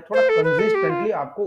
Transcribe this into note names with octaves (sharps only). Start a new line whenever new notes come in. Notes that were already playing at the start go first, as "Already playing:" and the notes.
C5
A4
B4
A4
G4
F4